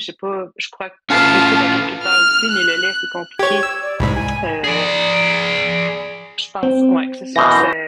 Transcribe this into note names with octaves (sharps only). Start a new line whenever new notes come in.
C#4 F4 A4 B4 F5 A5
F6
F#6
G4 C#5 G#6
E6
D5
C2 G#2 B5
G#5
G#4 D5
C4 G5
F#2 B2 E3 C6 G6 A#6